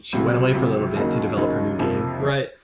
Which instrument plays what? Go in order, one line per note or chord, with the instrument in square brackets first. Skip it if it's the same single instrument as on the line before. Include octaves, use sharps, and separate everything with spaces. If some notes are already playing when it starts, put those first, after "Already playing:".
[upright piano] C#2 C3 F#3
C#2 C3 F#3
D#2 C#3 F#3 A#3 D#4
D#2 C#3 F#3 A#3 D#4
F2 C3 F3 A#3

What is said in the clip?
She went away for a little bit to develop her new game, Right.